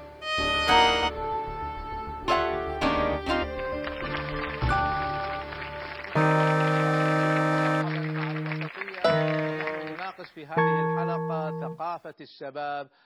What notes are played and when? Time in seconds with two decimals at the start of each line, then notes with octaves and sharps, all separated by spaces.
0.24 D#5
0.68 A#3 D#4 E4 F#4 F#5
2.28 F4 A4 C#5 E5 F#5
2.81 D#3 G#3 A#3 B3 C#4 D4
3.26 C4 C#4 D#4 F4 F5
4.69 G5 D6 F#6
6.15 D#3 C4 D#4 D5
9.04 D#3 B4 E5
10.57 E3 A#4 A5 C#6 G#6